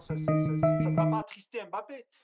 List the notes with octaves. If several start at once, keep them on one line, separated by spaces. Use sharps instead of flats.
D#3
D#3 D#5
D#3
D#3 E5
D#3
D#3 E5